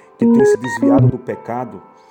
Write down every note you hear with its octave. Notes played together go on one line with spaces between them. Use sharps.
A#3
G#4
A#5
C#4
B2